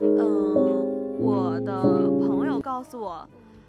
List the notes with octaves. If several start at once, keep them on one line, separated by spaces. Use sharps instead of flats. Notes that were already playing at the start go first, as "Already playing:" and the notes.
Already playing: G#3 D#4 A#4 C#5
G#3 C4 G4 C#5
A#2 G#3 C4
C#3 G3 C#4 F4